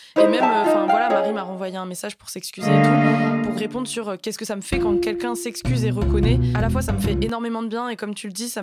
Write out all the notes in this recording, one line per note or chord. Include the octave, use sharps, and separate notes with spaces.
D#4 E4 C5 D#5
G4 G#4 E5 A5
D#4 F4
F5 G5
C#4 G#4 D#5
D3 G3 A3 A#3 D#5 F5
F4
B2
C#2
B2
E1
G2
C#2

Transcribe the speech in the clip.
Et même, euh, enfin voilà, Marie m'a renvoyé un message pour s'excuser et tout, pour répondre sur euh, qu'est-ce que ça me fait quand quelqu'un s'excuse et reconnaît. À la fois, ça me fait énormément de bien et comme tu le dis, ça